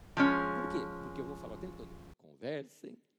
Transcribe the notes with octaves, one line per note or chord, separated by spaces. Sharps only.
F3 G#3 C#4